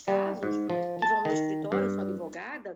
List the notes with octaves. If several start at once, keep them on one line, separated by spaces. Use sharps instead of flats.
G3
G#2
F3
A5
D#3
G2